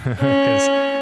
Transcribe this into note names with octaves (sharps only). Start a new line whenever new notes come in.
C#4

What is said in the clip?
because